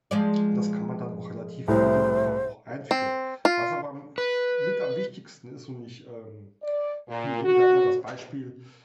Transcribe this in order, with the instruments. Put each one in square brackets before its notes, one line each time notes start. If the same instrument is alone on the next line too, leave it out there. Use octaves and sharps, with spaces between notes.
[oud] F3 G#3 D5
[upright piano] C2 A2 [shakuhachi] C5
[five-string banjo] C4
F4
[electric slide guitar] B4
[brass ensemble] D5
A#2
F#4